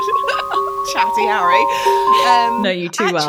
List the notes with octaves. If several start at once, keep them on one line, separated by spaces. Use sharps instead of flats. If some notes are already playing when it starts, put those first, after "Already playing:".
Already playing: G4 C6
C#6
C#5
D#6
G4 C#6
C#6
C#5
A#5
A#5
G4 G#5
C6
C#5 A#5
G4 A#5
C6
C#5
A#5